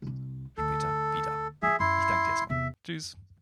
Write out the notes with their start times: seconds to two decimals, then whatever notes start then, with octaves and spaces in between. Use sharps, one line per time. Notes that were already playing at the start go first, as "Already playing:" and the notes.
0.02 C2 C3
0.58 D2 A4
1.62 F3 F4 G#4 E5
1.80 F#2 E4 C6
2.50 E2 C3 E5